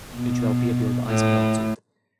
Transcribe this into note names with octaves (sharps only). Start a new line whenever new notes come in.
B2
A2